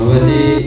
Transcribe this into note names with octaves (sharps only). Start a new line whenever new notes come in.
E4
D#4